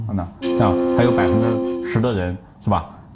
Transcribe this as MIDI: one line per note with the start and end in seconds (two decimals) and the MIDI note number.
0.43 1.92 60
0.43 1.98 65